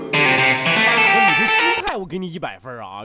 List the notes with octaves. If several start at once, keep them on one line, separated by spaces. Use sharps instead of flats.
D3
C3
C3
E3
A3
A#3
A#4
A4
G4
A4
A4
A#4